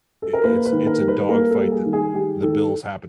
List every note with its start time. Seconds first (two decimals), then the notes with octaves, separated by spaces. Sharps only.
0.22 A4
0.33 A#4
0.44 A#3 B4
0.65 B4
0.72 D#3
0.86 A#4
1.00 G3
1.08 B4
1.29 A#3 A#4
1.51 A4
1.57 G3
1.72 G#4
1.86 D#3
1.93 G#4
2.14 D#3 G4
2.42 D#3 A4